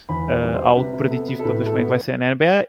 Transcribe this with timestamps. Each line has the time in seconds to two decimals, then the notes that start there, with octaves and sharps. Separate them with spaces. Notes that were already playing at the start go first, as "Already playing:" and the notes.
0.09 E2 B5
0.32 D5
0.43 G3
0.54 C5
0.76 C3 B4
0.93 B4
1.10 B3 A4
1.28 B4
1.39 A4
1.44 A2 B4
1.66 A4
1.78 B3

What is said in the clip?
uh, algo preditivo para depois como é que vai ser na NBA.